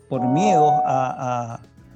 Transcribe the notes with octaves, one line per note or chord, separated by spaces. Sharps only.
A#2 F#3 A#3 C#4 D#5 F#5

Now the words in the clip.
por miedo a,